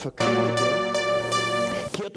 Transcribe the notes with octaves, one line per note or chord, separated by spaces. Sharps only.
A#2 F#3 D5
D5
D5
D5